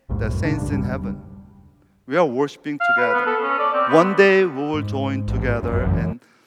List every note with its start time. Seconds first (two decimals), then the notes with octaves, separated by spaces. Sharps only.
0.09 A#1 D#2 G#2
0.29 F#2 A2
0.45 C#3 D4
0.58 B1 G2
0.70 E1 G3
2.80 F5
2.98 B4
3.14 B3
3.26 A4
3.43 C#4
3.59 D5
3.74 C4
3.89 B3
4.74 G#2
5.27 A1
5.62 F1 F#2
5.86 C#3 E3 G#3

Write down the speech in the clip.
the saints in heaven. We are worshiping together. One day we will join together and